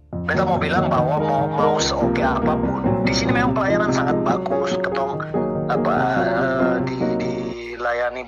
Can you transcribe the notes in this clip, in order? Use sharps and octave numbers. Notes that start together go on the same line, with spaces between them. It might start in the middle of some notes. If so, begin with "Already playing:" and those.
F2
D#3 F#3 A#3
F2
D#3 F#3 A#3
D#3
G#3 D#4 A#4
D#3
G#3 D#4 A#4
C#2
C3 F3 A#3
C#2
C3 F3 A#3
C2
A#2 F#3 C4
C2
A#2 F#3 C4
C3
F3 G#3 D#4
C3
F3 G#3 D#4
F#3
C#4 F4 G#4 C#5
F#3
C#4 F4 G#4 C#5
D#3
F#3 A#3 D#4 G#4
D#3
F#3 A#3 D#4 G#4
C3
F#3 C4 F4
C3
F#3 C4 F4
C3
F#3 A#3 D#4 F#4
C3